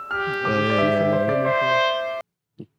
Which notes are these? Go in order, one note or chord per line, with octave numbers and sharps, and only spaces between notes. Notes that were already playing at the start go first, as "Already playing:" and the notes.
Already playing: E6
G4 F6
D6
D5
E5
C5
D5
C5 E5